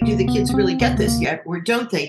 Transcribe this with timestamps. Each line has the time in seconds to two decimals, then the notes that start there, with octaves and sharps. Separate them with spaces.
0.02 D2 C3 A#3
0.28 B3
0.49 B3
0.54 C4
0.80 D2 C3 B3
0.97 A3
1.07 A#3